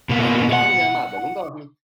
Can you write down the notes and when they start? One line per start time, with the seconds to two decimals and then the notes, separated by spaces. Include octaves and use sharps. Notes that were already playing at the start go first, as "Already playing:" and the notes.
0.09 B2 A#3
0.53 F#5